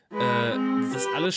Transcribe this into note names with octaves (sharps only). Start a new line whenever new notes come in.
G#3 B4
G#3 C4
G4 B4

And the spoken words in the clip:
äh, das alles